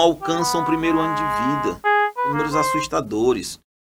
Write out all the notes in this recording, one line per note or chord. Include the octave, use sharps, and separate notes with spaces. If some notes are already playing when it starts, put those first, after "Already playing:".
G4
B3
G#3
G#4
B4
A#3
C5